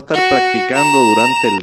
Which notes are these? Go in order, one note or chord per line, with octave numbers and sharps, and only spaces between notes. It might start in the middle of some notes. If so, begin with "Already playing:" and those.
F#4
A#5 E7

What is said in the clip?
estar practicando durante el